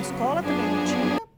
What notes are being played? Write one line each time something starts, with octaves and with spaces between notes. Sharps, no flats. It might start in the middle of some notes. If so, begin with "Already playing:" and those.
Already playing: C#3 F#3 B3
F#2 F3 B3 D4 G#4